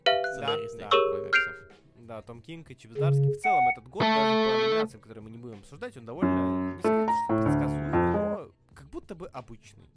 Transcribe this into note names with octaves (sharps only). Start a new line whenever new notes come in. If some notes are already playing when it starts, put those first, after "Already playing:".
G4 B4 E5 F5
F#6
A#4
G4 G#4 A#4 C#5 C#6 E6
F6 G6 C7 D7 F7
C#3
F#5
A3 A4
F#2
A3
A#5
A2
D2
F2
G#3